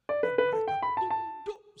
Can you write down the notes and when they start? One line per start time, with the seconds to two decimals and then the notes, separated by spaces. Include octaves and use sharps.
0.09 D5
0.23 B4
0.38 B4
0.53 A4
0.68 G5
0.82 B5
0.97 A5
1.10 A5